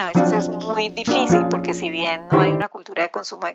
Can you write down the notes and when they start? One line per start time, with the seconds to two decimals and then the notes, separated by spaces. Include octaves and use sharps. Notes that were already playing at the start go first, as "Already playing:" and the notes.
0.15 F3 F#3 C4 D4 F4
1.07 A#3 D4 F#4
1.30 F3 C#4 F4 G#4
2.32 D3 D#3 E4 G4 C5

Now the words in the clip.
A veces es muy difícil porque si bien no hay una cultura de consumo de